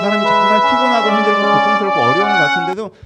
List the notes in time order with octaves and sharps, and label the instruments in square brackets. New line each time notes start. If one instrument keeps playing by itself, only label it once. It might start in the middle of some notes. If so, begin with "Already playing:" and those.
Already playing: [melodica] G#3 [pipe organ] E5
[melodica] B4
C#4
[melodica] G#3 [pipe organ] D5
[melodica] C#4
[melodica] C#4 [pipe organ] D5
[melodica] C#4 [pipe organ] F#5